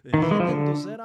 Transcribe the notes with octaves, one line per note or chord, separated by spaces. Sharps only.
D#3
E3
G#3
F3
D3